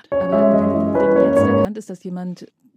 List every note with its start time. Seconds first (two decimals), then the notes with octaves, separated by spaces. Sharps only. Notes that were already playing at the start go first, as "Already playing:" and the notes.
0.12 C#4 C#5
0.32 G#3 E5
0.53 F#2 D#5
0.74 E3
0.94 C#4 B4
1.15 A#3 C#5
1.36 G#2 C#5